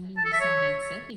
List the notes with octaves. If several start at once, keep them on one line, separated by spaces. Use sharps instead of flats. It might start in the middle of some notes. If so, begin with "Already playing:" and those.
A5
A4
E5
C#5